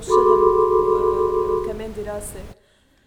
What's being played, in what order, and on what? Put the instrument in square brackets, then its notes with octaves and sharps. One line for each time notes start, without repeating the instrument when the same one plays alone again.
[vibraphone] F#4 G#4 A4 B5 C6 D6